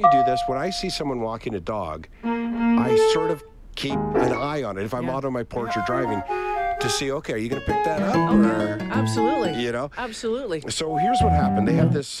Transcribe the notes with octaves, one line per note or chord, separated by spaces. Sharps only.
F5 D6
A#3
A#3
A4
D#2 G#3
C#4 E4 F#4 G4 A4 B4
C#6 C#7
F5 C6
F4 D#5
C#4 F5 F#5 A#5
F#4 G#4 G#5
G4 F5
G4 G#4
C#5
G#4
G3
E3
G#3
F3
D#4
F#3
A2
G#4
F#5
F#5
E2
G2 G3
E3 C#4
B2 F3